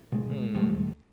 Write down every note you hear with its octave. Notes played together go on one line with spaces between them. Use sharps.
B2 G#3
D1 G3 A3
D#1